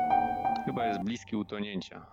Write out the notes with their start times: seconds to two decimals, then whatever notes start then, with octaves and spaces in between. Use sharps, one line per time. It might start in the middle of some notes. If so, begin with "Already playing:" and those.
Already playing: F#5
0.10 G5
0.45 G5
0.79 F5